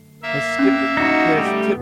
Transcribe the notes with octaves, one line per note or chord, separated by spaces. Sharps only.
A#3 E5
C#4
D#4 F#4
G3 A3 G4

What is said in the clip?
has, skipped, has tipped